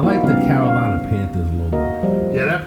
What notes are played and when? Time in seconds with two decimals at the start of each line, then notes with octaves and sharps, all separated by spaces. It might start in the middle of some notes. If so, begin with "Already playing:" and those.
0.03 F3 A#3 D#4 E4 F#4
0.23 C#3 G3 B3 G4 F5
0.64 C#5 F5
1.72 A#3 F#4 A#4 D#5
2.03 F3 G3